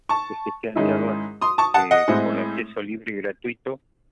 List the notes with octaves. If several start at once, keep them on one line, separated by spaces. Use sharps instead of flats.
A5 C#6
G#2 D#3 G#3 C#4 E4
C6 D#6
A5 C#6
F#5 A5
D#5 F#5
A2 G#3 C4 E4